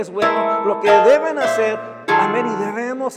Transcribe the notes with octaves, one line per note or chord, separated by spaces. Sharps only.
G#3 A3 E4 A#4 B4 E5
G#4 A#4 D#5 F5 G5 A5
A#2 C5 E5 F5
D#3 F#3 F4 G#4 A4